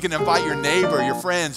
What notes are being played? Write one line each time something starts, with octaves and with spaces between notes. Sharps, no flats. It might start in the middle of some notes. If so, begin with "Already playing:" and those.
C3 G3 A#3 G#4
A#4
A#4
A#4
F3 A#3 D4 D5
G#5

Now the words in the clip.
can invite your neighbor, your friends,